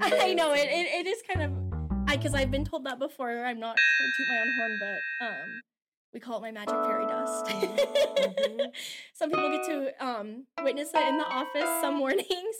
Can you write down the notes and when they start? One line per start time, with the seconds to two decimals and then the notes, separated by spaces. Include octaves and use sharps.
0.11 B4 D#5
1.35 F#2
1.72 D#2
1.90 B1 G3
2.14 A2
2.32 G#1 G2
3.77 G6 G#6 A#6 D#7 E7
6.66 A3 B3 D4 E5
9.33 F#4 D#5
10.58 E4
10.95 D#4 C5 A#5 B5
11.31 C#6
11.61 B3 E4 F5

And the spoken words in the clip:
I know it, it. It is kind of I because I've been told that before. I'm not trying to toot my own horn, but um, we call it my magic fairy dust. Mhm. Some people get to um witness it in the office some mornings.